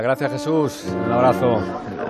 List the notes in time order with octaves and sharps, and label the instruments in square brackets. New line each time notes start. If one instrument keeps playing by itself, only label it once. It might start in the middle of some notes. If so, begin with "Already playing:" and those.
[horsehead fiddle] D4
[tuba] F#2 [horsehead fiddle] D4 F4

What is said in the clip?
Gracias Jesús, un abrazo.